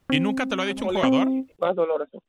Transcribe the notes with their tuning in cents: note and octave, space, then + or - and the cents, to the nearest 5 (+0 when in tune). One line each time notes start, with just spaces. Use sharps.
C4 +10
C4 +10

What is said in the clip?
¿Y nunca te lo ha dicho un jugador? Más doloroso.